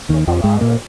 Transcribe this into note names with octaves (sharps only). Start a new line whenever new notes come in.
D#2 D#3
F2 F3
G#2 G#3
A#2 A#3